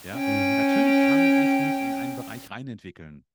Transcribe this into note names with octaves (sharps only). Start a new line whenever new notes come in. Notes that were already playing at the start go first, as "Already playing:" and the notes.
C#4 G5